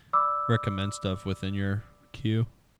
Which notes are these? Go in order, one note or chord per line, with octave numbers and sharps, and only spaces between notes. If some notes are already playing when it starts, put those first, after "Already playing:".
D5 B5 D6 E6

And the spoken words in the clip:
recommend stuff within your queue.